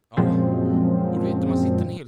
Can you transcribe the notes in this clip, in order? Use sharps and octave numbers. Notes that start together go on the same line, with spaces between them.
F#2 A#2 F3 G#3 C4